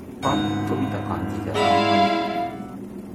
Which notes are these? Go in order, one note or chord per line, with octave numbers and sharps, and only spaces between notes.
G#1 C#2 G#2 F#5
G#3 E4 D5 F5 F#5 A#5 B5 E6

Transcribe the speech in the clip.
パッと見た感じじゃあんまり。